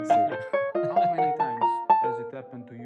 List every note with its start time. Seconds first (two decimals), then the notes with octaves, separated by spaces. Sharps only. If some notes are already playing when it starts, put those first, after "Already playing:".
Already playing: D#4
0.10 F5
0.32 A4 C5
0.53 C#5
0.75 F4 D#5
0.96 F5
1.18 A#4 F#5
1.40 A5
1.61 F4 A#5
1.90 A5
2.03 A#4